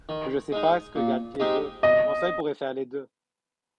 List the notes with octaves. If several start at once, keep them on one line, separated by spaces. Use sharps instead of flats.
D#3
G#3 D#4
A#2
G#3 C4 D#4 G4
C2 D#5